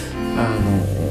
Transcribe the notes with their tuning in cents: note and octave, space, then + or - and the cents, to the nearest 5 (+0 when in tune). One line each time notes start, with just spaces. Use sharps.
A3 +0 C4 -20 F4 +0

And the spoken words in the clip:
あの